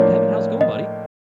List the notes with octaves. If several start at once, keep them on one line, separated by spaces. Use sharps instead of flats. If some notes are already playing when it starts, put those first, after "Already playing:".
Already playing: A2 F3 A#3 D4 C#5
D#5